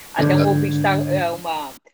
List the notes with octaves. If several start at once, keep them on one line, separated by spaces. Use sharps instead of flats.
G#2 D3 D4 G6 G#6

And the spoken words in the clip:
Até um ouvinte está, é, uma,